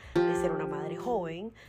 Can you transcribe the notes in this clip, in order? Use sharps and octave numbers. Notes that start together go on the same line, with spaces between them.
F3 G4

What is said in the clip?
de ser una madre joven,